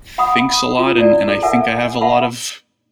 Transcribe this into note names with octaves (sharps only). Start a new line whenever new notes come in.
F#5 G5 B5 D#6
F4
E4 D5
A4
A4 A#4 E5 F#5 G#5
E5 F#5 A5 B5